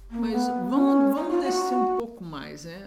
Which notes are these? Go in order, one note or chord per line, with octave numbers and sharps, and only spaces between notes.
A#3
B3
C#4
D#4
F4
F#4